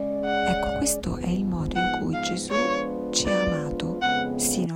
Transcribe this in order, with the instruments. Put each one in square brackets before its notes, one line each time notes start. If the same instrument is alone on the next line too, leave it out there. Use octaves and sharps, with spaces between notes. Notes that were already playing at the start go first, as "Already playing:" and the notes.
Already playing: [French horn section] C#3 G#3 C#4 G#4 D5
[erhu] F#5
[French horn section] G#2 F3 B3
[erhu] F#5
F5
[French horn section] F3 G#3 B3 D4 F4 [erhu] C#5
[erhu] D5
[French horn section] F2 C#3 G#3 B3 [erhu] F#5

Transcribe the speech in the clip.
Ecco, questo è il modo in cui Gesù ci ha amato sino